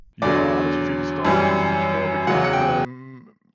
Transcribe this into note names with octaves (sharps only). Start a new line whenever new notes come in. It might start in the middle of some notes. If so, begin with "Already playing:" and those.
E2 D3 F#3 D5
F#2 E3 G3
E2 C#3 F#3 F#5
F#5
G5